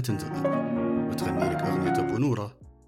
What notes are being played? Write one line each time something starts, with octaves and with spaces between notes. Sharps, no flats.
D#3
F#3 C#4
C#5
A#2 D#5
F3 A#3 C#4
D#3
F#3 C4
D#5
D#3 F5
F#3 C#4
F3 F#5